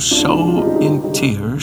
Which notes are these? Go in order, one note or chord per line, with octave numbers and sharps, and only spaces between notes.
G#2 D4 F4
D#3
G#2 D4 F4
D#4 G4
D#3 D4 F4
D#4 G4
G2
D3 D#4 G4